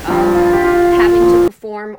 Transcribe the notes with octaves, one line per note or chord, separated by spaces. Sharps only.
G2 F3
F4
G4
F4
F4
A#2 F3